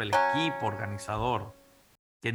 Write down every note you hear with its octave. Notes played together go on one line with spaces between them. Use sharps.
F#3 C#4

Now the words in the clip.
del equipo organizador, que